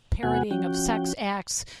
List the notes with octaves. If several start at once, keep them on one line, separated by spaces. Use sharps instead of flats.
E2 C3 B3 F#4 F#5 G#5
F3 C#4 F#4 G5